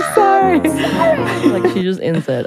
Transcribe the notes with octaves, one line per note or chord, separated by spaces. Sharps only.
C4 F4
F2
C#3 D#4
F#3
A#2 F4
A#2 F4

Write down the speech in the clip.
sorry. sorry. like she just ends it.